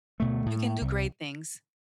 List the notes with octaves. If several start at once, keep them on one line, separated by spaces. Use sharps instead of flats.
D2 B2 A3
A2
C2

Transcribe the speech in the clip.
You can do great things,